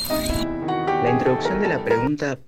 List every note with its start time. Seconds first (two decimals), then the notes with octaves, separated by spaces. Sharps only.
0.10 C3 D#4 D#5
0.29 E4 E5
0.36 E2
0.62 D#3
0.68 F#4 F#5
0.87 E2 G4 G5
1.06 G#4 G#5
1.13 D#3
1.26 A4 A5
1.38 E2
1.45 A#4 A#5
1.64 G3 A4 A5
1.90 A#4 A#5